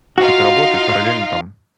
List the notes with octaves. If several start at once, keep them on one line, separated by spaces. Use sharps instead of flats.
D#4 F4 F#4 F5